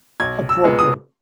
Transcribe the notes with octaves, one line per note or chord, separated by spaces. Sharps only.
B1 G#6
E6
A#2 G#3 B3
D#6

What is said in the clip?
appropriate